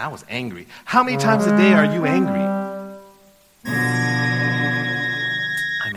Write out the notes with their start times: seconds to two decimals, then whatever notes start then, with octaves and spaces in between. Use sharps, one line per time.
1.05 C#3
1.38 G#3
2.02 C4
2.21 G3
3.65 B2 D3 F3 G#6 A#6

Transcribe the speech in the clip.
I was angry? How many times a day are you angry? I'm